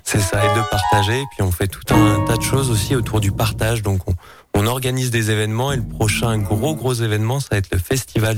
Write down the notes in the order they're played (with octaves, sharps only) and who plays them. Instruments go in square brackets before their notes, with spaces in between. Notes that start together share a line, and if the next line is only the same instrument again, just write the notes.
[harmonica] E4
G#4 D5
F#5
G#5 A#5 B5
[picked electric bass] B1 A2 D#3 [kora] D#4 C#5
[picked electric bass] F#1 D#2
[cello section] A2